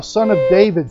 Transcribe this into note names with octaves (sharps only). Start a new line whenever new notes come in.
C5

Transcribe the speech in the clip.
son of David,